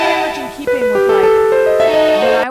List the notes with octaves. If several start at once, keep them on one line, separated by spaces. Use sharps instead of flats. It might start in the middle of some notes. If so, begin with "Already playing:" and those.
Already playing: E4 G4 D#5 F#5 A5
B4
B4
G4
A4
A4
A4
C5
D#5
D#4 F#4 A4 E5
D#5
D#5
C5